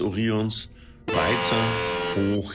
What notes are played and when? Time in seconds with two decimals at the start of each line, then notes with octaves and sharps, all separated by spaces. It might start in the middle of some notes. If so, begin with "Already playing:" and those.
1.09 A4 C5